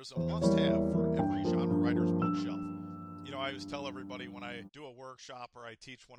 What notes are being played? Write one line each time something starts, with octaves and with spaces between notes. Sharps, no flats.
E2 C5
E3 G3 A#3 C#5
C#5
E2 E5
E3 G3 A#3
G2 G5
F3 A#3
G2
F3 A#3
G2 E6